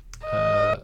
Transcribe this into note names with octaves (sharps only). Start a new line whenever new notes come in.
D#5